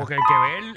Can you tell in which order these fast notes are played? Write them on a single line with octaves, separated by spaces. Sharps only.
B5 A5 D#6 C6